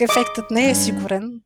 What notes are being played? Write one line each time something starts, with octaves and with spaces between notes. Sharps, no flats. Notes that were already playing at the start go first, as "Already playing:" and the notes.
D#5 D6
G2 C#4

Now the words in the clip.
ефектът не е сигурен,